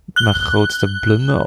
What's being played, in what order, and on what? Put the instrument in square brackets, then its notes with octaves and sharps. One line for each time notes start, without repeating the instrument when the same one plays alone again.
[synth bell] F#6 G7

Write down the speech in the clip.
mijn grootste blunder...